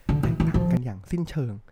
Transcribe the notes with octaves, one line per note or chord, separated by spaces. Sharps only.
D3
E3
E3
F3